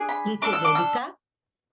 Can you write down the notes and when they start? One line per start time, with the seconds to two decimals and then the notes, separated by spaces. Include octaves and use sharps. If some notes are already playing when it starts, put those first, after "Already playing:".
Already playing: D4 G#4
0.09 B5
0.42 D4 A4 D6
0.53 E6
0.65 D6
0.75 E6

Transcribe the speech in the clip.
להתיידד איתה,